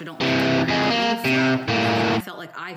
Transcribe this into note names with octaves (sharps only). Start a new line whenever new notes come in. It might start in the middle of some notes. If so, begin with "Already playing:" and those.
C3 E3
F2 G#3
A#3
C3
A2 A#3